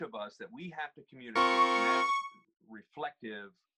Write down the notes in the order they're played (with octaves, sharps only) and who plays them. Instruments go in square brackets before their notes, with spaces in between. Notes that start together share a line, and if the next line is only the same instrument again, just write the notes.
[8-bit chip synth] C4 F4 A#4 [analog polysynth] C#6